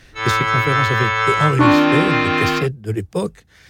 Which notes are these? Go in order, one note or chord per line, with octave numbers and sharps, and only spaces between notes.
A2 A4 E6
D#3 C4 D4 F4 C#6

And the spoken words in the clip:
Et ces conférences avaient été enregistrées avec des cassettes de l'époque